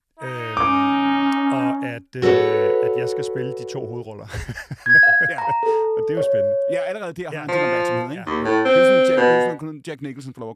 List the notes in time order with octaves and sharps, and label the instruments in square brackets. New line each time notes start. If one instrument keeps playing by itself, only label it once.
[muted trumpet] D#4
[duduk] C#4 [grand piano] D6
[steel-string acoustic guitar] F#4 A4 B4 C#5
[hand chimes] G#6
F5
A#5
A4
C#5
[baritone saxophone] F3
D#2
A2
C4
B2